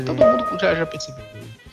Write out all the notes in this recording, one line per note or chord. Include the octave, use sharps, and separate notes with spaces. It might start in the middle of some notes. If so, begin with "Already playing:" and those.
D#5